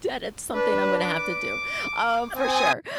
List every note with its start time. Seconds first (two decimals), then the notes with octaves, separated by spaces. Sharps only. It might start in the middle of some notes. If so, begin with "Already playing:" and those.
0.54 D4 B4
1.00 D6
2.34 C4 G#5 D#6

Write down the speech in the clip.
that is something I'm going to have to do, um, for sure.